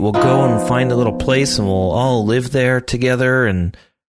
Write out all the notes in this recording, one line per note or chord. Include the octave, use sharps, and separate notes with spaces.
F3 B3 D#4 F4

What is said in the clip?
We'll go and find a little place and we'll all live there together and,